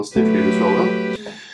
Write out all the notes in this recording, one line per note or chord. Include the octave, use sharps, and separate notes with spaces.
F#3 A3 G4 B4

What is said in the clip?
oss til friluftsloven. Mm.